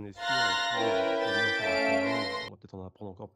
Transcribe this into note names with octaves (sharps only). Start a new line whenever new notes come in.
F5 A#5 C6 F#6 A6 A#6
C#4 E4 A#4 B4 G5
D6 G6 A6 B6
A3 C#4 A4 E5 F5 D7
B4 C6 A#6